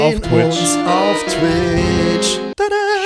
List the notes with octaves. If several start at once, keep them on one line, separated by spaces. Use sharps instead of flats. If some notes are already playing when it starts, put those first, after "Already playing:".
E3 F4
D4 F4
D#4 A#4 B4
F#3 E4 F4
G4
F#3 G#3 C4